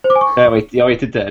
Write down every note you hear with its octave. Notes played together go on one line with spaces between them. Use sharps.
C5
D6
G#5
C#6